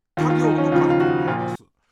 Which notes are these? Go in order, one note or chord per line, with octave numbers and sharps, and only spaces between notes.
D#2 D#3 F4
F4
D#4
C#4
D#2 C#3 F3 F4
D#4
F4
F#4
A#1 A#2 F3 F4